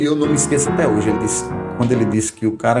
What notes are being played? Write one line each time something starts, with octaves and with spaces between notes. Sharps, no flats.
D#2 C#3 G#3 F4
F1 F2 F3 G#3 F#4
C#2 B2 F#3 F#4 A#4
G#1 F#2 D#3 F#3 A#3
C#3 G#3 C#4